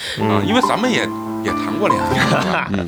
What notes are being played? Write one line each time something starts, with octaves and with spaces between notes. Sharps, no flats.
G3 A5
D4
G5
G3 C6
A2
A2
A2
D4 D6
A2
C4 C6
A5
C3 G5
D6